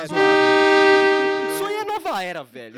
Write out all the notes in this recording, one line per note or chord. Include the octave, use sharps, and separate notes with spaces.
D#4 G4